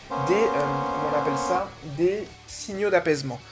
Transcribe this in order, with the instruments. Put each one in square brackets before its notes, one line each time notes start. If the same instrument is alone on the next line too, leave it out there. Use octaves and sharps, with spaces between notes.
[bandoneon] A#3 B3 C#4 C5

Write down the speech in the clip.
des, euh, comment on appelle ça, des signaux d'apaisement.